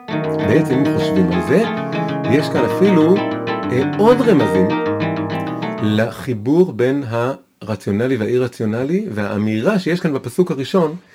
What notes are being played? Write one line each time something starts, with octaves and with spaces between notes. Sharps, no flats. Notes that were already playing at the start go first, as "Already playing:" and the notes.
Already playing: B3
D#3 F#3 A3
F#2
D#3 F#3 A3
D#3
F#3 A3
D#3
F#3 A3
F3
A3 C4 F4 G#4
F3
A3 C4 F4 G#4
C#3
E3 G#3
C#3
E3 G#3
A#2
F#3 A#3 D#4
A#2
F#3 A#3 D#4
A#2
G3 C4 E4 A4
A#2
G3 C4 E4 A4
G2
D3 F#3
G2
D3 F#3
F3
A#3 D#4 G4 A#4
F3
A#3 D#4 G4 A#4
G#2
E3 G3 C4
G#2
E3 G3 C4
B2
F#3 A3
B2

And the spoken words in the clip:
בעצם אם חושבים על זה, יש כאן אפילו אה, עוד רמזים לחיבור בין הרציונלי והאי רציונלי והאמירה שיש כאן בפסוק הראשון